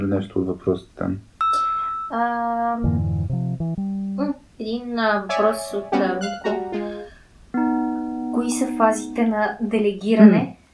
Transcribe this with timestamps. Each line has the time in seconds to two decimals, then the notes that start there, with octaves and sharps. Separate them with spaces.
1.41 E6
2.84 F2 G#2 D3 E3
3.29 C3 F3
3.60 E3
3.78 G3
5.29 C#5 D5 E5 G#5
5.92 G3 B3 C#4 F#4 G4
6.21 F5 F#6
6.44 G3 F#4 A#5
6.72 G#3 F4
7.54 B3 D#4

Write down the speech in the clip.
ли нещо от въпросите там? Ам, Един въпрос от Митко. Кои са фазите на делегиране?